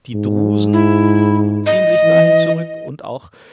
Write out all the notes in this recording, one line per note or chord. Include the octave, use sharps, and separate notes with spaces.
G#2
E4
D#5
E3